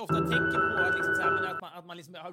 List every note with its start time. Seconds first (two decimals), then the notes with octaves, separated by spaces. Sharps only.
0.09 E2 E3 E6
0.32 F#6
0.55 E6
0.77 F#6
1.00 F#6
1.23 E6